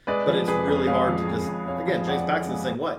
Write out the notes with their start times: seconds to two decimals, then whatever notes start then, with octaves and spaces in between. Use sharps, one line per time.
0.07 G#3 B4 D5
0.27 F3
0.48 F2 G#4 B4
0.67 F2
0.87 G#3 C#5 F5
1.08 F3
1.27 F2
1.47 F2
1.68 G#3 C#5 F5
1.88 F3
2.07 F2 D5 F#5
2.28 F2
2.48 G#3